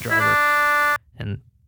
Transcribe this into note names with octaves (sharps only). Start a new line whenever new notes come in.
E4
D4